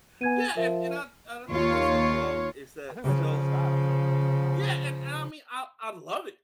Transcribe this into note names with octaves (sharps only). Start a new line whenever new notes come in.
B3 G#5 G#6 D#7
F3 A#4 E5
D#2 F4 C#5
C#3 F3